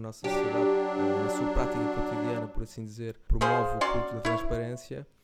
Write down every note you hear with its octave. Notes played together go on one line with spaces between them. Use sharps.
F#3 D4 G4
F3 F4 G#4 C5
F#3 C#4 D5 C6
E4 C#5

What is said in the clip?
nossa sociedade, uh, na sua prática cotidiana, por assim dizer, promove o culto da transparência